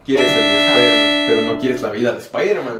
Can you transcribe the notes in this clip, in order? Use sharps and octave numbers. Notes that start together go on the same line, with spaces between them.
D4 E5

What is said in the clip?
Quieres el de. Spider-Man, pero no quieres la vida de Spider-Man.